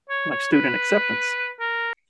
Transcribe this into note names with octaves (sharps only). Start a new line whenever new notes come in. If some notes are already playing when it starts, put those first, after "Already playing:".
C#5
C#5
B4
A#4